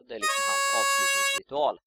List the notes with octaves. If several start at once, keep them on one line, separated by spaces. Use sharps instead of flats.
D#5
C#5